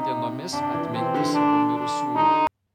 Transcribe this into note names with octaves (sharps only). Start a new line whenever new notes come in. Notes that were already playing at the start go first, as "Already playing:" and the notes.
Already playing: C3 D#4
C3 D4
E3
E3 C4
D3
D4
D4
D3 D#4